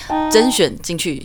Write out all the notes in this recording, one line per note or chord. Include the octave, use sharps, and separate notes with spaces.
D#4 G5 A5
G5 A5